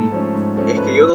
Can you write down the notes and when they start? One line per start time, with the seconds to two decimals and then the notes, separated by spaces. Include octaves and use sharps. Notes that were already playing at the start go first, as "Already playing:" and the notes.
Already playing: G#2 A4
0.12 F3 A3 C#4
0.34 G#2
0.56 F3 A3 C#4
0.77 G#2 B4